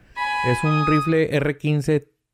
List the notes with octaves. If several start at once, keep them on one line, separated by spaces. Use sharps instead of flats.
G#5 B5
D#6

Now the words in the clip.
Es un rifle R15,